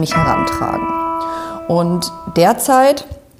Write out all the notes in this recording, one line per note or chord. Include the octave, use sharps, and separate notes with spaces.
E4 D5 E5